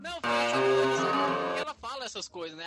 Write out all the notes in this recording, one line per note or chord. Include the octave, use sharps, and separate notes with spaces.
A#2
C3
C3
F2
F#2
F2